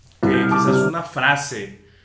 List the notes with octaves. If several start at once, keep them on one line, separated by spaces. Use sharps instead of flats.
C2
G6
F6
A5 D6
C3 G3
F6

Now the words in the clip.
que quizás una frase